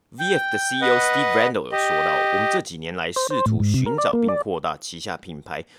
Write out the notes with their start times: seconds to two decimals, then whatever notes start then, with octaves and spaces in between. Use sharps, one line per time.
0.19 G5
0.82 B4 D#5 F#5
1.72 G4 D#5
3.16 C5
3.30 C5
3.46 A2
3.60 G#2
3.74 C3
3.86 A#4
3.98 D5
4.13 A#3
4.28 D5